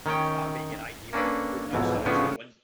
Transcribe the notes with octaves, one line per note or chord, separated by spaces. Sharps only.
D#3 C#4 C#5 G5
A#3 C#4 D4 A4 B4
B1 F2 G#2 B2 E3
A2 C#3 F3 B3 C#4 D4